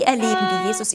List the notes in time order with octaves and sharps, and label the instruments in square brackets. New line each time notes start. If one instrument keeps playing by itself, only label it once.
[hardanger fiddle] F#4